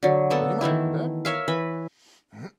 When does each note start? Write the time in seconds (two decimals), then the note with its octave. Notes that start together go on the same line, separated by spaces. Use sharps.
0.03 D3 F#3
0.30 A#3 B3 A4
0.61 D#3 E3 A3 E4
1.25 A#4 C#5 E5 F5
1.48 E3 B4 B5